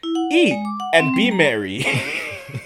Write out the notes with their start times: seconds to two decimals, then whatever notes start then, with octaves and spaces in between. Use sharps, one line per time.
0.03 E4
0.15 F#5
0.33 D5
0.51 G#3
0.65 D6
0.80 F#5
1.00 C4
1.14 G3
1.31 A#5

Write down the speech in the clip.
Eat and be merry.